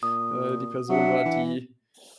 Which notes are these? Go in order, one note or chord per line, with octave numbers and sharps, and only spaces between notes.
A#2 D#6
F#3 D4 E5 F#5
E3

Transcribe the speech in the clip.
äh, die Person war, die